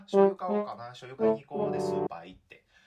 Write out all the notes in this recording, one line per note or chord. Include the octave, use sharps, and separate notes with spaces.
G3
G#3
A2 A3
G2 D3 F#3 G#3